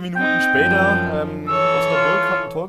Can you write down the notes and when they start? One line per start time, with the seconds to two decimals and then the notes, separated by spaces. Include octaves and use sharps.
0.16 C4 D#4 G5
0.57 F#2 F3
1.47 E3 A4 C#5 E6
1.94 F4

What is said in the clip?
Minuten später, ähm, Osnabrück hat ein Tor